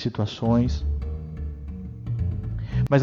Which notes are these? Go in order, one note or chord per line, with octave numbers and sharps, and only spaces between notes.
D1
D2
D2
D#2
D2
F#2
A#1
A#2
F2
G1
A1
B1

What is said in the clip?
situações. Mas